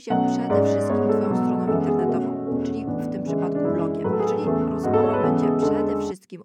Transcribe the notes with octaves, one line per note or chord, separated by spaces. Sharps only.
B2 F#3 A3 C#4 F#5
G#2 G#3 C#4 D5
G#2 G#3 B3 C#5
A4
B2 F#3 B3
F#2 E3 G#3 B3 A4
G#4
F#4
B2 A3 C#4
E2 B2 A3 C#4
A2 E3 B3 D4
C#3 E3 G#3
D4
F#2 E3 G#3 E4
A2 F#3 A3 B4
A4
G#4
A4
E2 C#3 E3 A3
G#2 G#3 B3 F#4
A4
C#5
B4
C#3 E3 B3 A4
G#4
E2 D3 G#3 A4